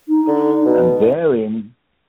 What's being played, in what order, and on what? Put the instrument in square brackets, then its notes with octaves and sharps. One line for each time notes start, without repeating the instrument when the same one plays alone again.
[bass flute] D#4
[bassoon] D3
B2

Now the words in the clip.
And therein